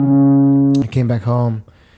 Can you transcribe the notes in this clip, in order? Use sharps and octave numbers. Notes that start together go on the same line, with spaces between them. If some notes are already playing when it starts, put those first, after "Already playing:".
Already playing: C#3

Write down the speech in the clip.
I came back home,